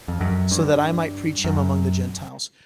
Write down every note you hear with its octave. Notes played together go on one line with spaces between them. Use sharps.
F2
F#2
G2
F#2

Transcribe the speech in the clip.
so that I might preach him among the Gentiles.